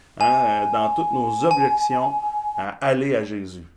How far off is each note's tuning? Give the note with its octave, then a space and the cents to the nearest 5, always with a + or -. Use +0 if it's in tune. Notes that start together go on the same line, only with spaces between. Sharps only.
G#5 +5
G#5 +25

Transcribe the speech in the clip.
hein, dans toutes nos objections à aller à Jésus.